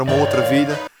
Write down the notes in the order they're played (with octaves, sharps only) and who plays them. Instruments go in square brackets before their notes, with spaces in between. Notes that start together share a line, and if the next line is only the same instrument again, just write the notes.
[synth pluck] G2 D#3 G5 [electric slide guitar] C#5 D5
[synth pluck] F5
D#4 B4